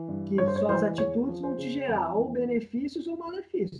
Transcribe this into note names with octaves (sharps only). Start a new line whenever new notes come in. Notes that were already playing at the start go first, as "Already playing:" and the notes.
Already playing: E3
G2
G2 C#5
C5
C#5
E3 C5
E2 C#5
F3
C5
C#3
F2
E3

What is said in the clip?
que suas atitudes vão te gerar ou benefícios ou malefícios.